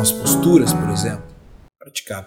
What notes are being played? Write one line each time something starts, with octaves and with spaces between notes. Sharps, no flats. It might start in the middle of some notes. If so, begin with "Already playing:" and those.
Already playing: A3 B4
C#3 E3 G3 C#4
E2 D3 F#3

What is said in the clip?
as posturas, por exemplo, praticar